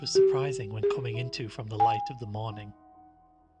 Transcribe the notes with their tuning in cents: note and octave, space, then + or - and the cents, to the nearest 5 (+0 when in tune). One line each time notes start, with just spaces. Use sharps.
G4 -30
G#4 -35
G#5 -30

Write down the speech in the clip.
was surprising when coming into from the light of the morning.